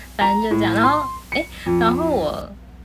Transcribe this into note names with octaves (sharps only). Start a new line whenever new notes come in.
A#5
A2
C6
C#7
F2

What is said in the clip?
反正就这样。然后，哎、欸，然后我